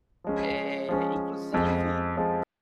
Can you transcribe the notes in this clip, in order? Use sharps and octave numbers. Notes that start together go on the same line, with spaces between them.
F3 G#3 C#4
F3 G#3 C#4
F2 F3 G#3
F2 F3 G#3